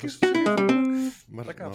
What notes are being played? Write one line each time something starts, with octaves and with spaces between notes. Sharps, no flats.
F#4
E4
G#3
G3
C4